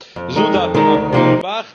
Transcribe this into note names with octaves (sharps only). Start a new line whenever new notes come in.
F2
D#3 G#3 D#4 A#4
F2
D#3 G#3 D#4 A#4
D2
C3 F3 A#3 D#4